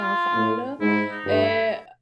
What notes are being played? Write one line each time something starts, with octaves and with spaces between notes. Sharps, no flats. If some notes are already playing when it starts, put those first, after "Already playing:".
Already playing: F4
A2
G#2 E4
D#4
G2
E4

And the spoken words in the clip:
enfants-là, euh,